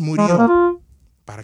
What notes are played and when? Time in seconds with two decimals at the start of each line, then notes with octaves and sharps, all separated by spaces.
0.17 G#3
0.27 F3
0.37 A#3
0.47 F4